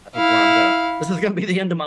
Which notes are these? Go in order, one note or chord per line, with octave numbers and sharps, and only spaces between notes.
E4 F5